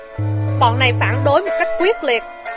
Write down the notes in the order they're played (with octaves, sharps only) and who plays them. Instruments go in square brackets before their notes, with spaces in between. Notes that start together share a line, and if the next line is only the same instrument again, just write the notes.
[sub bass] G#2